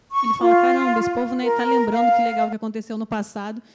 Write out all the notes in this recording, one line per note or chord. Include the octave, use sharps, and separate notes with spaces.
C#6
F4
A#4
F5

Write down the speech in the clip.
ele fala: caramba, esse povo está né, tá lembrando que legal que aconteceu no passado,